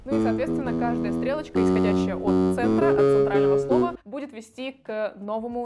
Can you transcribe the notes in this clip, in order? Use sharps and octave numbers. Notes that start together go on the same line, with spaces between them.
A2
E2
E2
F#2
F#2
A2
C#3
C#3
C#3
B2